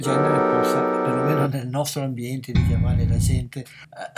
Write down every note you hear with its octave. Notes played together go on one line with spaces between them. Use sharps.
F#3 B3 D#4 G4 A4 A#4
D#1 G#1 E2 C#3